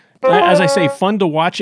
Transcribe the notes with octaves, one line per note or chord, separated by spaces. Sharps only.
C4
G#4
F4
D4
C#4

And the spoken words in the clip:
as I say, fun to watch.